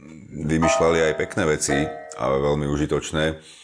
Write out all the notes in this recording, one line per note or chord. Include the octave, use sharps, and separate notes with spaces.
D#5 E5 G5 A#5 C6 D#6
E6
A#4 C#5 D#5 F5 F#5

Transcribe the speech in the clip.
vymýšľali aj pekné veci a veľmi užitočné